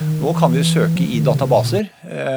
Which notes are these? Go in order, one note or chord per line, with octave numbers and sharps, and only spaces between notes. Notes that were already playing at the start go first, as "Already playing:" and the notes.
Already playing: D#3
E3
F3
D#3
D3
C3
C#3
A#2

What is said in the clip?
nå kan vi søke i databaser